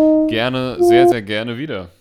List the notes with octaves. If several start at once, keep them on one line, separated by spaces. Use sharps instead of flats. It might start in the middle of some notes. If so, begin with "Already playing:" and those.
Already playing: D#4
F4